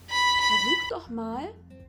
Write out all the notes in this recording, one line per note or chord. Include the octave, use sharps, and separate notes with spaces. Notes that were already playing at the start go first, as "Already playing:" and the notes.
B5
B5